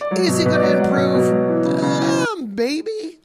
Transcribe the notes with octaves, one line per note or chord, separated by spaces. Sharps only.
D5
F#3 C#5
B2
B2 B4
D5
F#3 C#5
F#3 F#5
B2
B2
F#3
E3
C#3
C#3
E3